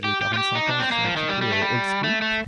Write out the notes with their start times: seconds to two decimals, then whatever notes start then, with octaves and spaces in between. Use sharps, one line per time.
0.04 G4
0.21 G4
0.34 F4
0.37 G4
0.55 D#4
0.68 D4
0.80 C4
0.92 A#3
1.05 F3
1.16 D#3
1.29 G3
1.42 G3
1.52 A3
1.62 G3
2.04 A3
2.22 A3